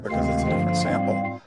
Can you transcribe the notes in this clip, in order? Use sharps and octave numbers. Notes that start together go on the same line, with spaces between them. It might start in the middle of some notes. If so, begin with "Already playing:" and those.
D2 C3 D#3 G#3 C4 F4 F5
G2 D3 F3 A#3 F4 F5
G#2 G3 C4 F4 F5